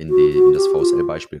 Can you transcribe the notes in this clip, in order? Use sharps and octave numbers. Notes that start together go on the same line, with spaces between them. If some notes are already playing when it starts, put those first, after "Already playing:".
F#4
F#4
G4
F4